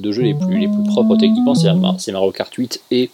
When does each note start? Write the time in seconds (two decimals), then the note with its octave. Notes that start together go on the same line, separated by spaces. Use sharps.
0.21 D3
0.40 F#3
0.55 A3
0.60 G#3
0.99 A3
1.36 B3
1.57 E3
1.75 F#3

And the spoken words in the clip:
deux jeux les plus, les plus propres techniquement, c'est c'est Mario Kart 8 et